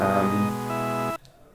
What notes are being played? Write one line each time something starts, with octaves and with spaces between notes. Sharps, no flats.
B2 G#3 D#4 D#5
E4 E5